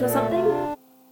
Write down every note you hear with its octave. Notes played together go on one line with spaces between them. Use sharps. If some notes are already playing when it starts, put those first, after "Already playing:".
Already playing: A#2
A3 A4
C3 F4
D4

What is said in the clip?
or something,